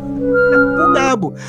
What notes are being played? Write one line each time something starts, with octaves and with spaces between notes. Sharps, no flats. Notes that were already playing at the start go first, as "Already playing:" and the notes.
Already playing: C#4
B4
F6
C#4
F4 D#6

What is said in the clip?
o Gabo.